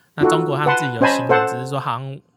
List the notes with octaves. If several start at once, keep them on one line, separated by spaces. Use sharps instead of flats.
D#4 F4 F#4 A4
B4 F#5 A5 C6
C#4 C5 D#5 G#5 A5 B5
A4 C5 F#5 A5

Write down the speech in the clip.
那中国上自己有新闻，只是说好像